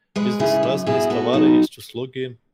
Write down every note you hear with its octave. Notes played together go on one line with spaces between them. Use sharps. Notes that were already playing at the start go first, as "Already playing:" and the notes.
G#3 G#4 B4
C#3 E4 G#4
F#2
B2 E4 G#4
B3 F#4 A4
F#3 D#4 F#4